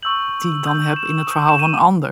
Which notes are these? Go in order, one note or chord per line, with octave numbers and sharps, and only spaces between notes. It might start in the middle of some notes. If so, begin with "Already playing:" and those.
C#6 E6 G6 F#7
D#6 G6
E7
D#6 G6
E7
D#7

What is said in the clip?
die ik dan heb in het verhaal van een ander.